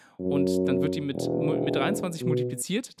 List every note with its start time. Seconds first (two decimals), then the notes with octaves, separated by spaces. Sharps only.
0.19 F#2
1.13 E1
2.20 B2